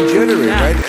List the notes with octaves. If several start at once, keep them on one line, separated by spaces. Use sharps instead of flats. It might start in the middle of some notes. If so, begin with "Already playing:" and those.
Already playing: E4 A#4
A#3
B1